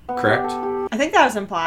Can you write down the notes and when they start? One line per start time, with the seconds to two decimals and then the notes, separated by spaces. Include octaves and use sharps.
0.09 B3
0.27 G4
0.44 A4
0.63 G4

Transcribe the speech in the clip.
correct? I think that was implied.